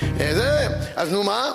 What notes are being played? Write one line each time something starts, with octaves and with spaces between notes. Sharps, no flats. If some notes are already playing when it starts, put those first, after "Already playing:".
B1 F#2 C3 D#3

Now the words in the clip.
אה, זה, אז נו מה?